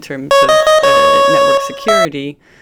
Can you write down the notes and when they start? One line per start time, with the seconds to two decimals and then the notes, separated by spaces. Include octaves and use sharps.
0.31 C#5
0.49 D#5
0.66 D#5
0.83 C#5
1.88 E5